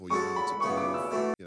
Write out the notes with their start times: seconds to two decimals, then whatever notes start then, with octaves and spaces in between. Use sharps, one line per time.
0.10 G#3 C#4 F#4 A4 C#6
0.36 B5
0.60 C#2 C#3 E3 B3 C#6
0.77 D6
0.94 E6
1.11 E3 A3 D4 F#4 E6